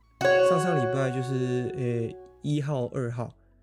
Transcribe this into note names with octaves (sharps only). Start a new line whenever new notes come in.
F#4 C#5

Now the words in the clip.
上上礼拜就是呃一号、二号，